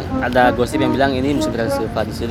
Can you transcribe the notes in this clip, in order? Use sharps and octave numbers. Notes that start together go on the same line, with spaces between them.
C4
C#4
D#4
D#4
C#4